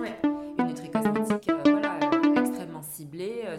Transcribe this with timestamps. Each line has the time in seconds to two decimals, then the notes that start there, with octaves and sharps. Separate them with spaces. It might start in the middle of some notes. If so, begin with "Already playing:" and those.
Already playing: E4
0.24 D4
0.59 B3
0.95 A3
1.05 G#3
1.16 A3
1.30 G#3
1.49 E4
1.65 D4
1.83 D4
2.01 D4
2.12 E4
2.23 D4
2.36 B3